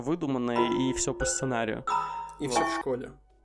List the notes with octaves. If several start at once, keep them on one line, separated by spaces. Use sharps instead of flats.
F4 D#5 A#5 B5
C5
A#5 B5 D#6 E6
E4 E5 G#5 C#6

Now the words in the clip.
выдуманное и все по сценарию. И вот. все в школе.